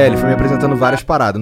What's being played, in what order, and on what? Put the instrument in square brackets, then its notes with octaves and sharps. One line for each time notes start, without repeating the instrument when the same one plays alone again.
[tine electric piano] B1 B3 D#4 [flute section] F#4
[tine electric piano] E4 G5 F#6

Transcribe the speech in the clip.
É, ele foi me apresentando várias paradas.